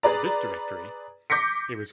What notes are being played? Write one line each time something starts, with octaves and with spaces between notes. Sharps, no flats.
G#4 B4 D5 A#5
D6 G6 A#6 B6 C#7